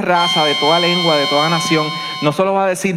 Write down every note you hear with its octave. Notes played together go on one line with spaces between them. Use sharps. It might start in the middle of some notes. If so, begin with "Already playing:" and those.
F#5 C6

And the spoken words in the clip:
raza, de toda lengua, de toda nación, no solo va a decir